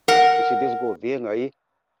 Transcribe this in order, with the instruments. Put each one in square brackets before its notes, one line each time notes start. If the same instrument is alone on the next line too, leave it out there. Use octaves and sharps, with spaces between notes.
[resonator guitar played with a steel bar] A#4 F#5